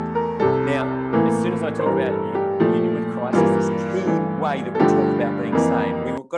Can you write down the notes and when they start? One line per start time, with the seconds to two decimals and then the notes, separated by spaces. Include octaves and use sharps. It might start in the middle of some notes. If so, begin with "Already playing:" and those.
Already playing: E2 E3 A3 G4 A4
0.15 A#4
0.40 C2 C3 G3 A4
1.13 A2 E3 A#3
1.79 C5
1.86 G2 E3 G3 A#4
2.10 A4
2.35 G4
2.60 A#2 F3 A3
3.33 G2 E3 A#3 F4
4.06 G2 E3 A3
4.75 A4
4.80 G2 D3 F3 A3 G4
5.52 F2 E3 A#3